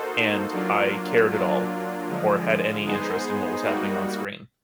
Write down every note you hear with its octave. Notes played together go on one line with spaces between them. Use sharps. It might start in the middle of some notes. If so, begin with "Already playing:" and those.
Already playing: A#3 D#4 F#4 A4 C5
F#3 A#3 D4 F4
F#3 A#3 D4 F4
D3 F3 G#3
G#3 B3 D#4 G#4 C5
G3 A#3 D#4 F#4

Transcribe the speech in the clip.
and I cared at all or had any interest in what was happening on screen.